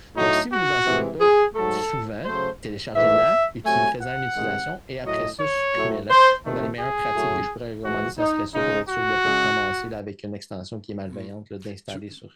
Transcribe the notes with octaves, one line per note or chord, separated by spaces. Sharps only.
A2 F#3 A3 D#4
F#4
C3 E3 G#3
G#4
G#2 F#3 A3 A4
C#3 F#3 A3 C5
G#2 E3 A3 E5
C3 F#3 A3 G#5
F#5
C3 D#3 G#3
A2 F#3 A3 D#5
C#5
A2 F#3 A3
C5
C3 D#3 A3
G#4
A2 F#3 A3
G#2 E3 G#3 F#4
D#4
C#3 G#3 D#4
F#4
C#3 G#3